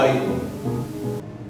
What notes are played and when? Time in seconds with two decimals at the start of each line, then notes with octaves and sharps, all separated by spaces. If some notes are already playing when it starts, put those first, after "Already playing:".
0.25 F1 F2 C#3 F#3 B3
0.65 B2 A#3 F4 G#4
1.03 B2 G#3 B3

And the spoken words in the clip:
ahí